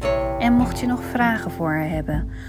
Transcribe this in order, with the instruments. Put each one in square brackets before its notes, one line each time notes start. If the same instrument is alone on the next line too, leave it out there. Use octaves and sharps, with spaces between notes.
[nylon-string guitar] E2 C3 E4 C#5